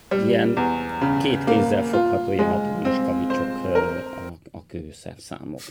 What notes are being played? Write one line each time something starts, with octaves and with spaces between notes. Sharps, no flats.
G3
E2
C#3
A#3
F4
G#3
C4
C5
A#4